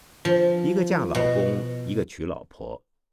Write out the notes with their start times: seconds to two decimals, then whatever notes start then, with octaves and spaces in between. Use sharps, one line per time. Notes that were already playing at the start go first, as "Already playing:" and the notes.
0.25 F3
1.15 B2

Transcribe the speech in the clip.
一个嫁老公，一个娶老婆，